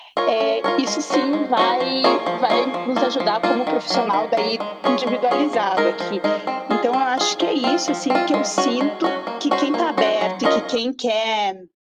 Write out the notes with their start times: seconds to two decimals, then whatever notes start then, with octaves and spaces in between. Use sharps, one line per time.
0.17 F4 A#4 C#5
0.40 C#4
0.64 F4 A#4 C#5
0.87 G#3
1.10 C#4 F#4 C5
1.33 G#3
1.57 C#4 F#4 C5
1.80 F3
2.04 A#3 F4 G#4 C#5
2.26 F3
2.50 A#3 F4 G#4 C#5
2.74 F3
2.96 A#3 F4
3.20 F3
3.43 A#3 F4
3.67 D#3
3.90 F#3 A#3
4.13 D#3
4.37 F#3 A#3
4.60 G#3
4.84 C#4 F4 G#4 C#5
5.07 G#3
5.31 C#4 F4 G#4 C#5
5.53 F3
5.77 G#3 D#4 A#4
6.00 F3
6.24 G#3 D#4 A#4
6.47 C4
6.70 F4 G#4
6.93 C4
7.17 F4 G#4
7.40 F3
7.64 C4 F4
7.88 F3
8.10 C4 F4
8.34 G#3
8.58 C#4 F#4
8.81 G#3
9.04 C#4 F#4
9.27 A#3
9.51 C#4 F#4 C5
9.74 A#3
9.97 C#4 F#4 C5
10.21 F#3
10.44 C#4 F4 A#4 D#5